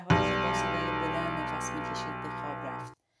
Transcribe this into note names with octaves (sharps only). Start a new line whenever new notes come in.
B1 G3